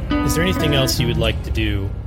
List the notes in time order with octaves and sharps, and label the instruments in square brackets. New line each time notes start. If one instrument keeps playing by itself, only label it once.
[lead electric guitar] B3 [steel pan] D4
[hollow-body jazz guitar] C#4 E4
D#3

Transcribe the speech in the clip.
Is there anything else you would like to do